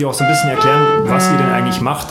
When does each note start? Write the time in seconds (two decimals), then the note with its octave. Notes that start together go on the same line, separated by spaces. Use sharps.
0.20 F5
0.54 A4
1.06 F#3